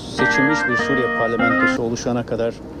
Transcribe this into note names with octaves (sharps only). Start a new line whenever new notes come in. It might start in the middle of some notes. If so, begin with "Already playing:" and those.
A#3 D4 G4
G#4
A#4
C5
D5
A#3 D#5
C4 F5
D#5
F4